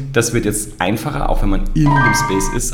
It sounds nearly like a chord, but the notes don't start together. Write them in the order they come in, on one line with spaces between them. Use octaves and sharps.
B5 A#5 G6 D6 C7